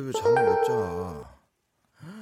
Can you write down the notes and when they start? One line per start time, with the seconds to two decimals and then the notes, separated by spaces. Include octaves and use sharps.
0.14 A4
0.25 A#4
0.36 G5
0.47 A4